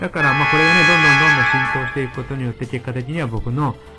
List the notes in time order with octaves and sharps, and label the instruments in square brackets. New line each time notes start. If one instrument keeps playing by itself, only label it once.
[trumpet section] A3 D4 G#5